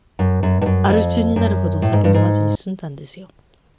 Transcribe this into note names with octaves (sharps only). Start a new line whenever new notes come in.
F#2
F#2
G2
F#2
F2
F#2
A2
G#2
G2
G#2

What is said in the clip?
アル中になるほどお酒飲まずに済んだんですよ。